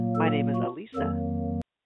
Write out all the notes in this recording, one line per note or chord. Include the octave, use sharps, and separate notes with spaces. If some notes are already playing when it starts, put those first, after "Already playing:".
Already playing: A#2 F#3 A#3
A4
F#4
F2 D#3 F#3 A#3 A4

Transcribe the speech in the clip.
My name is Alyssa.